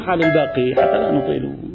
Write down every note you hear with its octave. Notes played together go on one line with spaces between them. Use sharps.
E5 G#6 C7
G4 C#5 D5 E5 F5